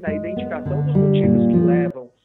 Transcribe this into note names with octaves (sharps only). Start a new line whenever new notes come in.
G#3
B3
D3
G3
A#2
F3